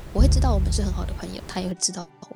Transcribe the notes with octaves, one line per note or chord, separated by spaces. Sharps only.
G1 D2